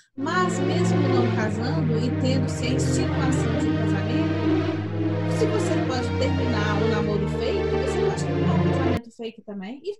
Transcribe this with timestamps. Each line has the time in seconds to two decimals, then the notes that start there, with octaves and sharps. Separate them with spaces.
0.16 A2 F3 F#4
0.71 F4
1.28 G2 D#3
2.40 F2 C3 D#3 E4
2.69 D#4
2.97 D4
3.24 D4
3.52 G2 D#3 D#4
4.08 E4
4.37 F#4
4.64 G#2 E3
4.93 D#4
5.21 F4
5.49 E4
5.76 F#2 D#3 A#4
6.33 A4
6.88 D#2 D#3 A#4
7.16 A4
7.45 G4
7.73 F#4
8.00 F#2 D3 F3 F4
8.56 E4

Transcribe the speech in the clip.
Mas mesmo não casando e tendo-se a insinuação de um casamento, se você pode terminar um namoro fake, você pode terminar um casamento fake também e